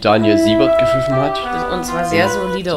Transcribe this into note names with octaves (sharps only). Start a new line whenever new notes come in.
E4
E5
G4
B3
F4
B4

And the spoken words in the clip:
Daniel Siebert gepfiffen hat. Das, und zwar sehr solide